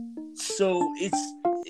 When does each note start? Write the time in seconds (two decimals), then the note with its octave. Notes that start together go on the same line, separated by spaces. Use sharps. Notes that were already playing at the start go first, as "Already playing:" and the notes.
Already playing: A#3
0.17 D#4
0.50 A4
0.81 D4 A5
1.13 D4 G5
1.45 F4 F5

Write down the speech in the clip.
so it's